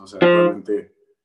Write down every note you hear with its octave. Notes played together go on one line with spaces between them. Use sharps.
F3